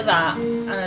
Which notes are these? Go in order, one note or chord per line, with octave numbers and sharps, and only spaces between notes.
D3
E3
D3
A#3